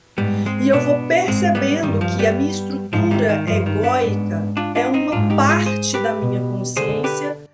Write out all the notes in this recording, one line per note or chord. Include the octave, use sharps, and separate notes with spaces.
G#2 G3 B3
G#3 C4
B2 B3 D4
G#2 G#3 C4
G3 B3
G2 D#3 G3
F3
G3 B3
G#2 F3 G#3
D#3 G3
D#3
G2 F3
D#3
B3 D4
G#2
D4 F4
D4 F4
C4 D#4
G#2 D4 F4
D#4 G4
F4 G#4
G#4 C5
G4 B4
B2
D3 G#4 C5
G4 B4